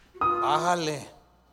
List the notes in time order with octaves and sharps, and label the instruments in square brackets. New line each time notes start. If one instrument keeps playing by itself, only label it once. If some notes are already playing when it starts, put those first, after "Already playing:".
[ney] F#4
[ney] F4 [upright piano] D#6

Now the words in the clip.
bájale,